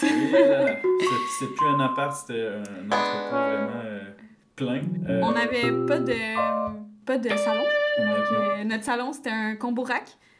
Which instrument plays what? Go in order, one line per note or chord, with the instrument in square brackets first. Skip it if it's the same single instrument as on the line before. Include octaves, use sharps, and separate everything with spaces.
[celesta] D#4
C#5
C7
F#4
C#6
C6
[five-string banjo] G#3 B3 D4
[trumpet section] C#4
[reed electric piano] D3 E3 F#3
B2 F#3 C#4
B3 D5 C#6
B2 C4 F4 G4 E6
D5 D#5 F5 C6 D6
[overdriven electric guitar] D5